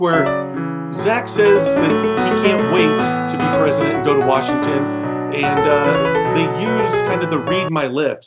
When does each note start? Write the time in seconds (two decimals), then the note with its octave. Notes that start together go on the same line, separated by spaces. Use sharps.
0.13 C#3 F#3 E5
0.26 D5
0.54 C#3 E3
0.95 A2 F#3
1.35 A2 E3
1.46 B4
1.56 C#4
1.66 C#4
1.76 A2 F#3 D4
1.90 A3
2.04 A3
2.17 A2 F#3 B3
2.31 A3
2.44 G#3
2.58 B2 F#3 A3
2.78 A3
2.98 A2 E3 B3
3.39 A2 E3 B3
3.53 C#4
3.66 C#4
3.80 A2 F#3 E4
3.94 F#4
4.07 G#4
4.21 B2 F#3 F#4
4.35 B3
4.48 D4
4.62 A2 F#3
5.03 B2 F#3
5.43 A2 F#3 F#4
5.57 A4
5.71 A4
5.84 C#3 E3 B4
5.95 C#5
6.05 B4
6.15 A4
6.25 B2 F#3
6.66 B2 F#3 B4
6.79 A4
6.93 G#4
7.06 A2 E3 B4
7.47 B2 F#3 C#5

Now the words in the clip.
Where Zach says that he can't wait to be president and go to Washington and uh, they use kind of the read my lips.